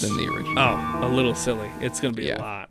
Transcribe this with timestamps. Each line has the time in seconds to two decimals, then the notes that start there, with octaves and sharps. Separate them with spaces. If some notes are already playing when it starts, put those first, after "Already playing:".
Already playing: B2
0.10 D#3 D6
0.28 C#6
0.37 D#3
0.47 C#6
0.65 D#2 D6
0.84 D6
0.93 E3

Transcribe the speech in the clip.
than the original. Oh, a little silly. It's going to be Yeah, a lot.